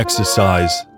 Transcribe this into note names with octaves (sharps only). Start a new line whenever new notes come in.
F4
A#4
C#5
F5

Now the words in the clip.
exercise